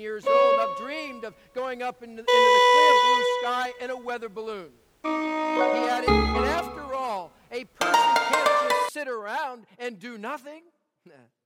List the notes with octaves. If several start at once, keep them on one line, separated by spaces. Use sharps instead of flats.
C#5
B4
D#4 D6
B4 C#5 F#5
C#2 C#3 A3 G#4
B3 C#6 E6
F3
A#5
F5
C5
D5
B4